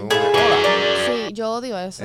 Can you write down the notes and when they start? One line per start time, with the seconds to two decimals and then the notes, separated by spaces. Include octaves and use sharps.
0.11 A3 E4 F4 G#4
0.34 E3 G#3 F#4 G#5
0.64 A#4 D5